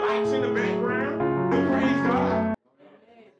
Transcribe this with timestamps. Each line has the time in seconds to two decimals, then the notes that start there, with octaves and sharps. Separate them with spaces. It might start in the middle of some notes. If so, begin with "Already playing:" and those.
Already playing: G#4
0.08 A3
0.24 A2
0.40 A2
0.56 F#3
0.72 A3
0.88 A2
1.04 A2
1.20 C#3 F4
1.36 F#3
1.51 F#2 C#4
1.67 A3
1.83 C#3 C#4
1.99 F#3
2.05 B3
2.15 F#2
2.31 A3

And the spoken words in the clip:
lights in the background to praise God.